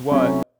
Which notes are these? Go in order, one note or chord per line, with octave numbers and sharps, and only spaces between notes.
C3 F#3 A3 C#4 E4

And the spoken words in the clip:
what?